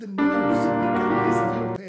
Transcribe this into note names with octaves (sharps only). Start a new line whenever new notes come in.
G3 D4
A#3
A#2
A#2
G3 F4
A#3 F#4
A#2 G4
A#2 F4
F#3
A#3